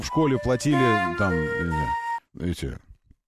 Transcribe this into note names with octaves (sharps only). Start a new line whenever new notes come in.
B5
D5
F4
F6
A#4
A#5